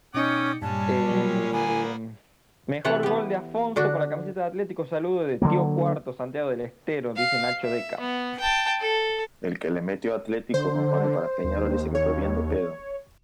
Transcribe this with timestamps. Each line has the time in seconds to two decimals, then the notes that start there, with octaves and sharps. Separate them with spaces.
0.15 B2 C#4 D#4 D5 G5 D#6 C#7
0.62 G2 A#2 G3 G#3 C#4 A5
1.09 B2 F#3
1.53 D3 A#3 B3 G#5
2.85 C3 E3 A4 C#5 F#5
3.03 B3 G4
3.76 D3 D4 F#4
5.42 D3 E3 F#3 A#3
7.17 F5
7.63 E5
8.00 B3
8.40 G5 A5
8.80 A4
10.54 D3 C5
11.44 D#2
11.95 C#5